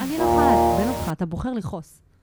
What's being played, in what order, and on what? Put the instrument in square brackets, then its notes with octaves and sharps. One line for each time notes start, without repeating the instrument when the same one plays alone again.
[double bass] A#1 D#2 [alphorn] A#2